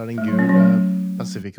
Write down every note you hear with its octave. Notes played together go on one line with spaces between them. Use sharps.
A3
F#3
C#4
F#3
A3